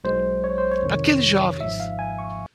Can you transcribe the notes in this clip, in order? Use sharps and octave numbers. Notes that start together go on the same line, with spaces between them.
B1 B2 G#3 C5
C#5
C5
C#5
F2 C3 D#3
G#1 G#2 F3 E5
F5
G#5
C#6